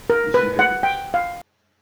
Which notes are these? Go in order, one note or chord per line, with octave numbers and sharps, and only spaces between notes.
A#4
B4
F#5
G5
F5